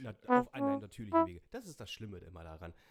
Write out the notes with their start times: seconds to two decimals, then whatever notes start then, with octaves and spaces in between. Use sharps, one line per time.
0.30 B3
0.58 C#4
1.14 E4